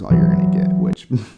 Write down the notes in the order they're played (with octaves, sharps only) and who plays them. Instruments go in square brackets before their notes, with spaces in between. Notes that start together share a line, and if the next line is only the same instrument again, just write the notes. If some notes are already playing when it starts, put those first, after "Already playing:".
[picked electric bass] E3 F#3